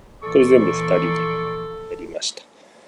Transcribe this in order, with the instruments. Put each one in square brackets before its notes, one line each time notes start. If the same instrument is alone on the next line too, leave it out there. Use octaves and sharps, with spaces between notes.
[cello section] A#2 E3 F3 [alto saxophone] A4 [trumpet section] D5 C6 C#6